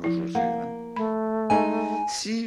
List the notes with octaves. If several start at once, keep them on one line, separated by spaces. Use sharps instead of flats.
F3 E4
A#3 F#5
A3 B5
G#3 D#4 G#5